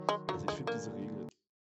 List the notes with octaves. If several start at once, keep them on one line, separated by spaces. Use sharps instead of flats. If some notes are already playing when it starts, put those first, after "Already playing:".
Already playing: D#3 F#3
G#3
D3 F3 F#3
G#3
A#2 D3 A#3
A#2 D3